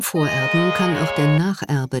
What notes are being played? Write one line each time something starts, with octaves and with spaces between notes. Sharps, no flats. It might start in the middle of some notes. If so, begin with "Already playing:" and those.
A#2 G#3 D#5
C#5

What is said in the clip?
Vorerben kann auch der Nacherbe